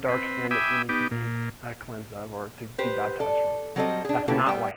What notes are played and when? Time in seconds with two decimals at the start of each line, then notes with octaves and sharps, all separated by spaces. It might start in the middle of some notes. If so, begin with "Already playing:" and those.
0.09 C4 B4
0.51 E5 G5 G#5 B5 D6 D#6
0.89 B3 D#4 G4 D6
1.11 A#2
2.78 G4 B4 C5
3.20 A4 D5
3.76 F#3 G3 C4 A4 D5 D#5
4.05 D4 G#4
4.28 B2 A#3 E4 G4 A4 B4
4.46 G3 B3 G5